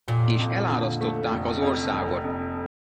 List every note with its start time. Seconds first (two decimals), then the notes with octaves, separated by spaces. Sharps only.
0.08 F1 A#2
0.39 F2
0.69 D3
1.01 A3
1.31 F1
1.63 F2
1.93 F1
2.24 F2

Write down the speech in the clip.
és elárasztották az országot.